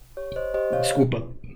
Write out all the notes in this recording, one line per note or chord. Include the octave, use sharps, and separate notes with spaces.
G4 C#5
C5 D#5
G4 C5 D#5
C#5 F5